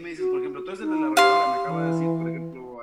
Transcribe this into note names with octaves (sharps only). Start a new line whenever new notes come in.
F#4
D#4
G4 F5 C6
E3